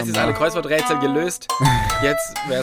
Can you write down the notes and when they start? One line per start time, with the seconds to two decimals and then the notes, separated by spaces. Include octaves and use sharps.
0.14 A3
0.79 B3
1.50 C6
1.65 A5
1.90 E5
2.36 G#4